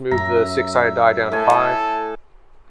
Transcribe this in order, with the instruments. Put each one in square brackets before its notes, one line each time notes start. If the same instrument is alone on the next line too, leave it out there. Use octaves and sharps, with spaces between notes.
[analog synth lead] F#2 [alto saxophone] E5 [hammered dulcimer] A#5
[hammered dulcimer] A2 G#5 [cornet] A4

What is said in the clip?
Move the six sided die down to five.